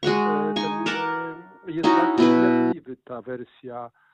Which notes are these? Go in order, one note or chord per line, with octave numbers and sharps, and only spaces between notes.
G#3 F#4 F#5 C#6
D#4 G#5 C#6
A#4 F#5 A5 D6
C#4 D#4 E4 F#4
B2 E4 B4